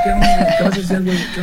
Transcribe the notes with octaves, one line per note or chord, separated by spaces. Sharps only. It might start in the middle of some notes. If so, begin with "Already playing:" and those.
Already playing: F5
E5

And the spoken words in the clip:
¿Qué, ¿Qué vas a hacer, güey?